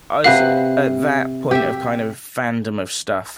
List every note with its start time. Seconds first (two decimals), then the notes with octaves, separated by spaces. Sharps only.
0.24 C3 B4 F5 F#5
1.51 G4 E5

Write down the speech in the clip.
I was at that point of kind of fandom of stuff.